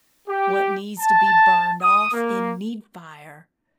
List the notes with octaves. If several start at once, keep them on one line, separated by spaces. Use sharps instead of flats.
G4
A5
D#6
A#3